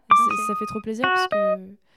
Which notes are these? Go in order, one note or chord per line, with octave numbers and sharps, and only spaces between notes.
D6
D#6
F#4
D#5